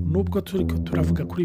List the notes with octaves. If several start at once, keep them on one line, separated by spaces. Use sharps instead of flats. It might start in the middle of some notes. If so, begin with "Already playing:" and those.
Already playing: F2
E2
F2
E2
F2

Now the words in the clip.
nubwo turi ko turavuga kuri